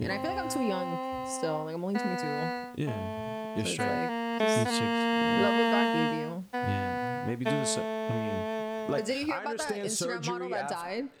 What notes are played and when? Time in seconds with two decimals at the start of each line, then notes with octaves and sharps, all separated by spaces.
0.11 C4
1.95 B3
2.87 A3
3.79 B3
4.09 A#3
4.40 A3
4.65 B3
4.70 A#3
6.54 B3
7.46 A3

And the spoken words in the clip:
And I feel like I'm too young still. Like I'm only 22. Yeah, you're So it's straight. like just These chicks, yeah, love what God gave you. yeah. Maybe do this. I mean, like, But did you hear I about that Instagram model that after- died?